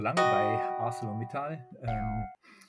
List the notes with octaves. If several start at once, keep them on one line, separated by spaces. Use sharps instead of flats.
F#4 D#5 G5 B5
D#1 F5 F#5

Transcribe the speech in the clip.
lange bei ArcelorMittal, ähm,